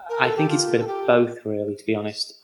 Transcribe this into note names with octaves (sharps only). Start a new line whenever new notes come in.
A#4
A4
G4
F4
A4
G4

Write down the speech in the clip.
I think it's a bit of both, really, to be honest.